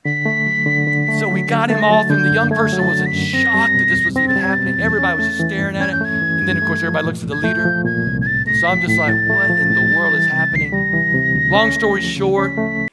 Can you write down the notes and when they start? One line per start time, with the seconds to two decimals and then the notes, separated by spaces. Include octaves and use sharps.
0.05 D3 B6
0.26 A3
0.46 F#3
0.66 D3
0.87 D3
1.08 A3
1.28 F#3
1.49 D3
1.70 A3 A6
1.81 A#6
1.90 F#3 A6
2.10 D3 G6
2.30 F#2
2.51 A3 G#6
2.73 F#3
2.79 A6
2.93 D3
3.06 B6
3.13 F#2
3.33 C4 A#6
3.54 G3
3.74 B2
3.95 E2
4.16 C4 A#6
4.28 A6
4.36 G3
4.41 G#6
4.53 B2 A6
4.78 E2
4.98 C#4
5.19 A3
5.40 E3
5.59 G2
5.80 C#4 G#6
5.92 G6
6.01 A3 G#6
6.22 E3
6.42 G2
6.62 A3
6.83 F3
7.03 A#2
7.24 C2
7.32 G#6
7.44 A3 G6
7.65 F3
7.85 A#2 G#6
8.06 C2
8.21 G#6
8.26 A2 A6
8.46 A3 A#6
8.67 F3 B6
8.88 A2 B6
9.08 A2 A6
9.30 A3
9.49 F3
9.70 A2
9.90 G3
10.11 E3
10.32 C3
10.52 D2 C7
10.64 B6
10.73 G3 A#6
10.93 E3
11.14 C3
11.35 D2
11.55 C#4
11.76 A3
11.95 F3
12.16 C#3
12.37 C#4 B6
12.57 A3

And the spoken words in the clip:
So we got him off, and the young person was in shock that this was even happening. Everybody was just staring at it. And then, of course, everybody looks at the leader. And so I'm just like, what in the world is happening? Long story short,